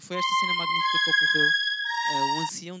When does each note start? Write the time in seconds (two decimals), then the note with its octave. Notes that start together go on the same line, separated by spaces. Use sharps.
0.11 C6
0.78 G#6
1.83 A#5